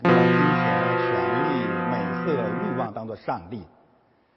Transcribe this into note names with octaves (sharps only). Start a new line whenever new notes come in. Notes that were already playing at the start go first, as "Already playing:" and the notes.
B2 F3